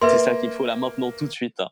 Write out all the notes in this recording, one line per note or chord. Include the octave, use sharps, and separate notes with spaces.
A#3 B4 E5 C6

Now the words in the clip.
c'est ça qu'il faut là maintenant tout de suite,